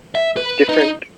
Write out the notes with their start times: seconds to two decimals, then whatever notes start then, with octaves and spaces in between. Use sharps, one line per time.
0.15 E5
0.37 B4
0.69 D#4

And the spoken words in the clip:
different